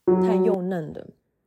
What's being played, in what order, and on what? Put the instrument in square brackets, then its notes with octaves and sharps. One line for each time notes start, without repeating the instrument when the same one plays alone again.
[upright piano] F#3